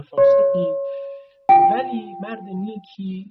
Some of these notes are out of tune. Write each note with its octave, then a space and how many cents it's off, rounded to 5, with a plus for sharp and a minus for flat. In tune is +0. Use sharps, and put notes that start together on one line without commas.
C#5 +0 C6 +40
F4 +0 G5 +0